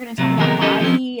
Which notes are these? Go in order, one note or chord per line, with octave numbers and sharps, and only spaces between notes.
C3 F#3 C4
D#3 F#3 G#3 B3 A#4
C#4 G4 A4 D#5
F3 C4 C#4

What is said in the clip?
going to talk about body